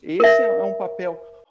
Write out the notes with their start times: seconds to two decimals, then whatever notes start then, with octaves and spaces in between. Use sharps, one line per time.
0.20 A#4 E5